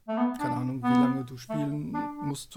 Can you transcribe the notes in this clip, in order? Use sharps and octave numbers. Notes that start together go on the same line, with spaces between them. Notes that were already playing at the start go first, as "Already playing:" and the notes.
A3
B3
D4
B3
A3
D4
D4